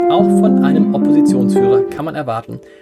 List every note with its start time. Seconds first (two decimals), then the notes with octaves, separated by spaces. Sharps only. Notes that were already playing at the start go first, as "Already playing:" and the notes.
Already playing: F4
0.19 G3
0.47 C4
0.75 G#3
1.02 D4
1.28 G3
1.56 G4